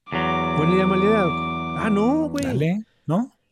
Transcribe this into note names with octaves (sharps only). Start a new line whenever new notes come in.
E2 F#3 D6